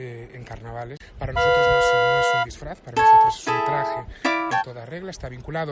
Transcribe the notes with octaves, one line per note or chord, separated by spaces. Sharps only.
B4 F5 B5
A4 C#5
E4 G#4 A4 E5
E4 D5 F5 D6
C#5 G5 A5